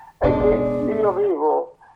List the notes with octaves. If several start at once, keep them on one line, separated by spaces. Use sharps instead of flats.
B2 G#3 D4 D5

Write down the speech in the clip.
è che io avevo,